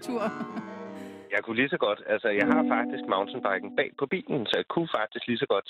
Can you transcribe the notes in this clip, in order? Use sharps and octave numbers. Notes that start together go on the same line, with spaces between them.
E2 G#2 A#3 F4 G#4 D#5 F#5
D3
A2 G3 A4
A3 E4 A#4 D#5
G2
B3 D4